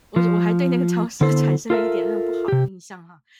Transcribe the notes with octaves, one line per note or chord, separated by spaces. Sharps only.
F3
D3 B3 E4 A4 C5
F4 A4 A#4 E5
C3 G4